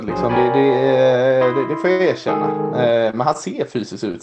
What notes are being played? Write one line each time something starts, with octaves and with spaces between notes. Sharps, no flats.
A#1 F#3 G#4 C5
A#4 C#5 D5 G5 G#5 B5
E4 D#5 E5 C6
D#3 G#3 G#4 A4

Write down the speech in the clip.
Liksom. Det, det, eh, det, det får jag erkänna. Eh, men han ser fysiskt ut.